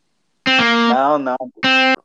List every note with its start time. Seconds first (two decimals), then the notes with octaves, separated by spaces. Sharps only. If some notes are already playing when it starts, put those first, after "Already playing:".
0.47 C4
0.59 A#3
1.64 C4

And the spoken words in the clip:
Não, não.